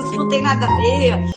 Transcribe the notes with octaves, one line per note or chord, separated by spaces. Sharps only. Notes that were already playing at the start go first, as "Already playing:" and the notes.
Already playing: D#3 C#4 C6
G#3
A2
F2 A#5
F3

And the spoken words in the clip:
Isso não tem nada a ver?